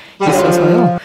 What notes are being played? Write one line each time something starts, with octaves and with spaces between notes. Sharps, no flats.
G3
D3
F#3
F4
F3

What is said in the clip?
있어서요.